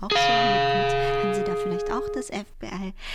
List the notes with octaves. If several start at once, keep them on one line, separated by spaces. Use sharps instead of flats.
G#4 F5